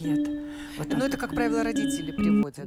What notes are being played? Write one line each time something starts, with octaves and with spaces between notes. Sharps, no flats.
D4
C#4
D4
C#4
G#3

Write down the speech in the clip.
лет. Вот Но это, как правило, родители приводят,